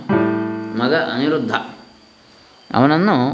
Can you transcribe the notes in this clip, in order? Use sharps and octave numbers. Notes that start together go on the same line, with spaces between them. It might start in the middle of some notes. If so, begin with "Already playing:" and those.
A2 G3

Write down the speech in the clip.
ಮಗ ಅನಿರುದ್ಧ, ಅವನನ್ನು